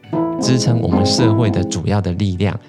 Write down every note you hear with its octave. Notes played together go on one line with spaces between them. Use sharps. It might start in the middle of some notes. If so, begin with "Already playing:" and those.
E3 E4
G#3 C4
E3
G#3 C4
E3 E4
G#3 C4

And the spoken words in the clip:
支撑我们社会的主要的力量。